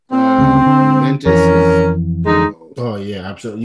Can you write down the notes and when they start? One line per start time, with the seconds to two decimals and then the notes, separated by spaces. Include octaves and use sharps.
0.12 C4
0.38 D2 C#3
0.66 D3
1.26 F2 E3 C#4 A#4
2.26 D3 G#3 D#4